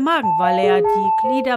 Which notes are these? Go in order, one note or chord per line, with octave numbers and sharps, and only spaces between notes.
A5
F5
G#4
A5
A5
C5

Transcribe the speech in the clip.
Magen war leer, die Glieder